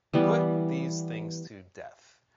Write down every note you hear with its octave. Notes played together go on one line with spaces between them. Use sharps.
E3 G3 B3